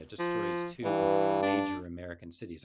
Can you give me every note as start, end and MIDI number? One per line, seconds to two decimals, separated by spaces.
0.19 0.68 53
0.85 1.66 43
0.85 1.39 52
1.42 1.77 62